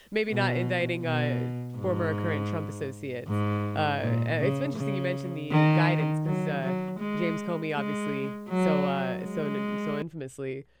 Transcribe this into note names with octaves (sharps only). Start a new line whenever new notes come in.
B2
B2
G#2
G#2
A#2
C#3
C#3
D#3
F#3
F#3
G#3
G#3
F#3
G#3